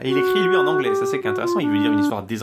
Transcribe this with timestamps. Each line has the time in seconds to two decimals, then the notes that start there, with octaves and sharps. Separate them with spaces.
0.08 F#4
0.84 G4
1.23 F#4
1.42 F4
1.62 D4